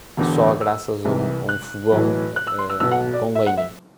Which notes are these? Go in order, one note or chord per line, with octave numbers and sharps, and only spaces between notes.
E1 E2 D3
E6
C2 C3 E3
F#6
B1 A2 E3
F#6
E6
C6
E6
B1 B2 E6
F#5
D5
E5
F#5
E5